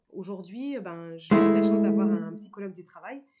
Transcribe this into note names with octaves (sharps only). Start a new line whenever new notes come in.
G#3 A3 E4